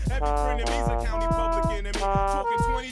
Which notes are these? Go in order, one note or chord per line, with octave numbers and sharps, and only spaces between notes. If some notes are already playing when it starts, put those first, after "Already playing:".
D3
A#2
E4
G3
A#4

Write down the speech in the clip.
Every friend of me's a county public enemy. Talking 20